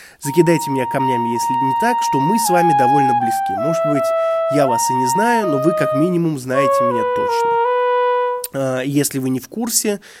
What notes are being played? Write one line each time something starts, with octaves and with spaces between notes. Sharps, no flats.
A#5
A#5
A#5
G#5
G5
E5
E5
A#5
D#5
C#5
B4
A#4
B4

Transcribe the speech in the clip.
закидайте меня камнями, если не так, что мы с вами довольно близки. Может быть, я вас и не знаю, но вы как минимум знаете меня точно. А, если вы не в курсе,